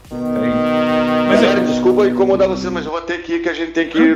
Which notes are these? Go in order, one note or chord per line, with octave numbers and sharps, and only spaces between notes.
B2 D#3
C2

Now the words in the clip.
Tá aí. Mas Galera, eu... desculpa incomodar você, mas eu vou ter que ir, que a gente tem que ir